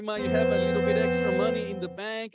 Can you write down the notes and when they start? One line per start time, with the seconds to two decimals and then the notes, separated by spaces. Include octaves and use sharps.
0.18 F2 B3 C4 C5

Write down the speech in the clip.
might have a little bit extra money in the bank,